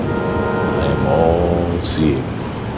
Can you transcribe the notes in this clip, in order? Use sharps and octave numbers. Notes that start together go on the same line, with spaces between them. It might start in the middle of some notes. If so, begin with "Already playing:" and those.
A2 F#3 G#3 A#4 D#5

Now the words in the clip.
I am all seeing,